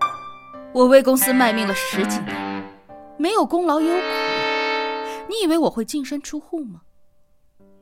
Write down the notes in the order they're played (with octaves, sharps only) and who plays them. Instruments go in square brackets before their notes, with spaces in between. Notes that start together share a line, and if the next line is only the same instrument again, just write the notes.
[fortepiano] D6
[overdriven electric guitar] G3
C5
G#2
G2
[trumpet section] C#4 D#4 A4